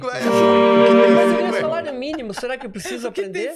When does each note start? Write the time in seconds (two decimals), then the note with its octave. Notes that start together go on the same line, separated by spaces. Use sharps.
0.22 G3 A#3